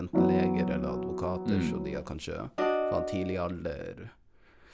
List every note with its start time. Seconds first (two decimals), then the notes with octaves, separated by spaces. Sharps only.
0.13 E3 F#3 B3
2.58 D4 F#4 D#5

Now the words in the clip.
enten leger eller advokater, Mm. så de har kanskje fra en tidlig alder